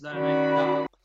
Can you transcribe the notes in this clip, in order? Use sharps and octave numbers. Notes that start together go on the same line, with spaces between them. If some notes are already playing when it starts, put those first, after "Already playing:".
D#3 C#4 F#4 D5 B5